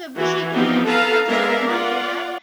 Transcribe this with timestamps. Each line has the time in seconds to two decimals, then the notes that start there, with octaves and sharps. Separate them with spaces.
0.15 E3 F#4
0.51 F3 B3 C4 D#4 G4
0.85 A4 B4 F5 A5 A#5
1.26 G#3 B3 D4 A#4 E5 F5
1.69 F4 D5 F#5